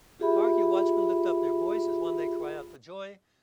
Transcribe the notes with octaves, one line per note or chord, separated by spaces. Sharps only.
F4 G4 G#4 E5 B5